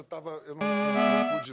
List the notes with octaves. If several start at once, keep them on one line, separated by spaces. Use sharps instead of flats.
G#3 D5
B3 E5